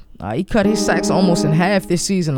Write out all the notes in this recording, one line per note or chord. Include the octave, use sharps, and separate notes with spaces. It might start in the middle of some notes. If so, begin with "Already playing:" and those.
G3 G#3 D#4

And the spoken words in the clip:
Uh, he cut his sacks almost in half this season